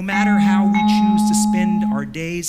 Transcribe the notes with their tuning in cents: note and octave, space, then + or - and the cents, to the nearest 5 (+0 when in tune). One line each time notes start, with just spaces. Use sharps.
G#3 -25
G#3 +25